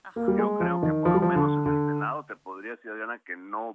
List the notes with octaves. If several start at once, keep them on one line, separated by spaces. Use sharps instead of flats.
A#3
G3
G#3
F3
D#3
F3
G3
F3
D3
D3